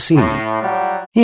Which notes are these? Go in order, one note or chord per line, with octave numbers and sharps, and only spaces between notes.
A2
F#3 G3 F4 F#5